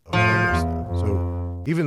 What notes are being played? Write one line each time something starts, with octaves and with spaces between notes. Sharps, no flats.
A2 F3
E2
F2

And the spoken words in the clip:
of motorists now. So even